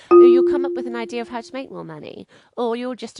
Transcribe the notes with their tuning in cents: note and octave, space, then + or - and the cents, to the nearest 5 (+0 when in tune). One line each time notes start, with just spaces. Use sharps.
F4 +0